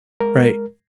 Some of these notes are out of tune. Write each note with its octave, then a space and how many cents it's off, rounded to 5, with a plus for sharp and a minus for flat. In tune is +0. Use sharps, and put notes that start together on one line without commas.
G#3 +0 A#4 +0